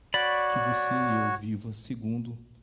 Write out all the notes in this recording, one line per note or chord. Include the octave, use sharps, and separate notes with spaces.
F#4 C#5 D5 B5